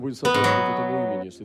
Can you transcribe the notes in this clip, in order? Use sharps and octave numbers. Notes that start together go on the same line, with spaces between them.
B3
G#2
F#3